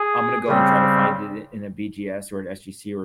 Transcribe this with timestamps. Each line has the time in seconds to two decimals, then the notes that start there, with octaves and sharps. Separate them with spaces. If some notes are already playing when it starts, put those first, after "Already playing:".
Already playing: G#4
0.47 C#3 G3 C4